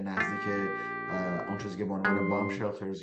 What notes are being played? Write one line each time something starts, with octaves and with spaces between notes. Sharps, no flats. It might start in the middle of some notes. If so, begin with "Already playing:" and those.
A#1 A3 F4 G4
G2 G#3 C6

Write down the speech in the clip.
نزدیک اون چیزی که به عنوان بام شلترز